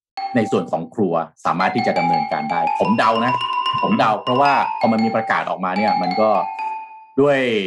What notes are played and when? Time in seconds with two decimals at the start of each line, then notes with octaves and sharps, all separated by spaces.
0.17 G5
1.60 F#5
1.78 G5
1.96 G#5
2.14 G5
2.32 G5
2.50 G#5
2.67 A5
2.85 B5
3.03 B5
3.15 C6
3.28 B5
3.41 C6
3.53 B5
3.66 C6
3.78 B5
4.27 C6
4.35 B5
4.45 A#5
4.63 A5
4.81 G5
4.99 G5
5.76 G#5
5.88 G5
6.04 F#5
6.11 G5
6.35 A5
6.59 A5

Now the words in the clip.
ในส่วนของครัวสามารถที่จะดำเนินการได้ ผมเดานะผมเดา เพราะว่าพอมันมีประกาศออกมาเนี่ย มันก็ด้วย